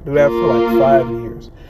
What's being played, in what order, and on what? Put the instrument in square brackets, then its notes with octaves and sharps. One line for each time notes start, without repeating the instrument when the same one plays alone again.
[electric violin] A#3 F4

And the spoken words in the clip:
Do that for like five years.